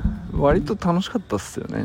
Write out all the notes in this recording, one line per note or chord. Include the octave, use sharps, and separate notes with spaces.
F3
D3
D3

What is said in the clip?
割と楽しかったっすよね。